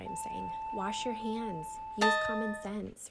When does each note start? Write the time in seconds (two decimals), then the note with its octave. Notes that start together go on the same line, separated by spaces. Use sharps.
0.05 A5
2.01 D#5 A5 A6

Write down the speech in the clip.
I'm saying. Wash your hands, use common sense,